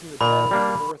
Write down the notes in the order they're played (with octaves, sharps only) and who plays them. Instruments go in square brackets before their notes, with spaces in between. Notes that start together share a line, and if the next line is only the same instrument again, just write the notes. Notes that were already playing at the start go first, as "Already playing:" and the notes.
[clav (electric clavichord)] A#2 [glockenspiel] B5
[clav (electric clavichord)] G3 A#3 D4